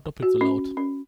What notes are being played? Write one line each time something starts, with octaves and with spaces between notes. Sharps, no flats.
F#4
C#4
C#4